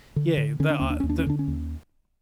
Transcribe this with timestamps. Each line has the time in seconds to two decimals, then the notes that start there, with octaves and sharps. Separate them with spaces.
0.16 D3
0.38 D3
0.60 D3 C#4
0.70 D4
0.80 D#2 C#4
0.90 D4
1.00 D#2 C#4
1.09 D4
1.19 C#4
1.26 D3 D4
1.39 C#4
1.48 D#2